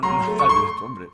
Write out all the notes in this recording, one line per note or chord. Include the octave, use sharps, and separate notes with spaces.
F#3 A#5 C6
A3
C#6
C6